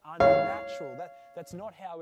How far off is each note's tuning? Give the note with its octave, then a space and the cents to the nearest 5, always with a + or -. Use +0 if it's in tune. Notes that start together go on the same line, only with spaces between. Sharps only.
C#5 +5 F5 -20